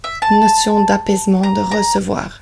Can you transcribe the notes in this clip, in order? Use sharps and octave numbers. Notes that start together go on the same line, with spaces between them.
E5
A5
A#5
A#5